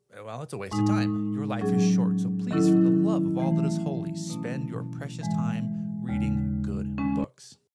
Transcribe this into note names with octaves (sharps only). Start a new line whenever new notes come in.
A2 G#3 D#4
F#3 C#4 G#4
D#3 F#3 C#4 E4 A4
E3 A3 C#4
B2 A3 C#4
A2 E3 G#3
D#2 C#3 G#3 C#4
D#3 G#3 C#4